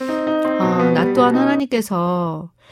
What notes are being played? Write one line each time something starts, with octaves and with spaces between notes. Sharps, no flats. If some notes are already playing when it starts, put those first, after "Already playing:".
Already playing: C4
D#4
D#4
C4
B2
B3
G3
B2
D#4